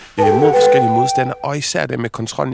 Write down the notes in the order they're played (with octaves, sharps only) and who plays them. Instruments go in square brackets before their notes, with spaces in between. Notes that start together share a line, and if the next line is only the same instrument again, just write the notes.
[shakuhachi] B4 [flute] A5
[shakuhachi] A4 [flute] G5
[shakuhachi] G4
[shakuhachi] A4 [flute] F#5
[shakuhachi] B4 [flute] G5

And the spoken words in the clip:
øh, mod forskellige modstandere, og især det med kontrollen.